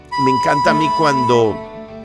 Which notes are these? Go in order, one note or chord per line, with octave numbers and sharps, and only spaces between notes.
B5
A3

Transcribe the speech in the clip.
me encanta a mí cuando